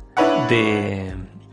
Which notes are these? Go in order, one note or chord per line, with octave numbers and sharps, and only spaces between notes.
D4 E4 B4 C#5 F#5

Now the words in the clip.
de